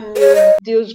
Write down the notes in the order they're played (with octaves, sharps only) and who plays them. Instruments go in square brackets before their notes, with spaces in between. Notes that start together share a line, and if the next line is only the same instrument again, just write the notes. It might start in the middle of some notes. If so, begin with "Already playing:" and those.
[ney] B4
C#5
D#5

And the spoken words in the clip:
meu Deus,